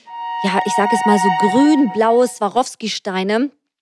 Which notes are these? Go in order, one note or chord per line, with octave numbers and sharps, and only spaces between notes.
F#5 A#5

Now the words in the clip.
ja, ich sage es mal so grün-blaue Swarovski-Steine.